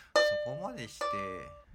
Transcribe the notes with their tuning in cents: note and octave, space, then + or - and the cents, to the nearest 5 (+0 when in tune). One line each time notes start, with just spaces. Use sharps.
D5 +30
D5 -5